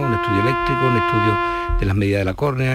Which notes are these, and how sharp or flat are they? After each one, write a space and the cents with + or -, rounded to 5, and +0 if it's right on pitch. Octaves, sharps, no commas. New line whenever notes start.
F4 -15